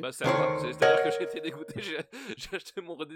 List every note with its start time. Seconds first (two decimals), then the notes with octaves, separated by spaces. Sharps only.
0.24 D2 D#3 C5 C#5
0.82 A#4 C#5 D#5 F#5